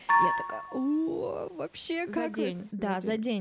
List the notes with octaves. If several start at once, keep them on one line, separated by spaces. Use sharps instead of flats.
A#5 C#6 A6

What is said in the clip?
я такая, о, вообще как... За день. Да, за день.